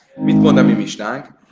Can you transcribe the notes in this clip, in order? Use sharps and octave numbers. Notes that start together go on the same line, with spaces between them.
D#3 G#3 C4 D#4